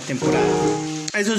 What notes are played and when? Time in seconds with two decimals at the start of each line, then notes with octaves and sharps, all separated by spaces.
0.22 D#2 D#3 F#3 A#4
0.34 G#4
0.48 A#4
0.60 D#3 G#4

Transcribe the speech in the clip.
temporada. Eso